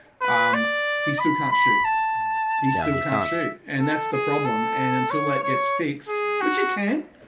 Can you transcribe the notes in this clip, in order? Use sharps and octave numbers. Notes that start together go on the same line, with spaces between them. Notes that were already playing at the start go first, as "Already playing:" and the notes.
B4
D5
B5
B5
A5
E5
A4
G#4
A4
C#5
C#5
G#4
F#4